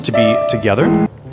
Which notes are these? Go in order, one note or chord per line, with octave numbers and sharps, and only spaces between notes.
D5 E5
A2 E3 G#3